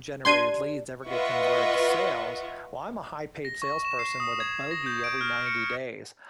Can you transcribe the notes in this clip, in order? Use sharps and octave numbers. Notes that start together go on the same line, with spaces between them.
D4 G4 C6 G#6 D#7
F4 B4 D#5 E5 F#5 C#6
A#6
C#6
E7
C7
D#6
G#6
A#6
G6
D7
F6
C#7